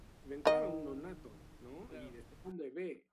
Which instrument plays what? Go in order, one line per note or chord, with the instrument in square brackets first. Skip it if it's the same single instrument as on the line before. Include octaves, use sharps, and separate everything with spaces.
[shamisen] D#3 D#5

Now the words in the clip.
de entrada, un nonato, ¿no? Y después un bebé.